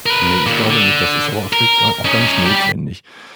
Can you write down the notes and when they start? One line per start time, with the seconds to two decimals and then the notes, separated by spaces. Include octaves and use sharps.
0.06 A#4 B4
0.46 D#2 A#2
0.70 D3
1.53 A#4
2.05 C#4 D#4
2.46 G3 G4